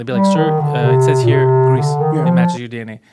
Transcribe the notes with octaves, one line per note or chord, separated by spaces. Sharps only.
G3
D#3
D3
C3
A#2
C3
D3
D#3
D#3
F3